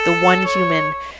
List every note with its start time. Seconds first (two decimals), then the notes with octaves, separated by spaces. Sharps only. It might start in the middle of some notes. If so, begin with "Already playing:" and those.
Already playing: A4
0.45 C#5